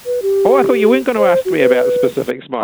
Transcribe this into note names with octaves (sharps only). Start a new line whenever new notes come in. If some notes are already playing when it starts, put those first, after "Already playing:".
B4
G4
C5
F#4
B4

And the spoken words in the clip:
Oh, I thought you weren't going to ask me about the specifics, Mike.